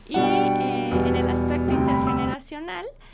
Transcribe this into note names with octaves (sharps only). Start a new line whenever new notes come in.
B2 G3 D4 F#5
G5
F#5
E2 B2 G3
D2 C3 G3 G5
B5
E6